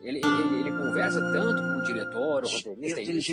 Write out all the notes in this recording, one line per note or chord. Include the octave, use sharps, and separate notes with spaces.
A#2 F3 C4 D4 F6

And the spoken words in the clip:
Ele, ele, ele conversa tanto com o diretor, o Eu roteirista, é tenho isso?